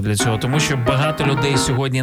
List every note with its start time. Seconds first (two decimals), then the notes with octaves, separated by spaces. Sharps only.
0.20 C3 F#5
0.53 D#3 A3
0.86 C3 D#5
1.03 D#5
1.20 D#3 A3
1.37 A#4
1.54 C3 A#4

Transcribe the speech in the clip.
для цього? Тому що багато людей сьогодні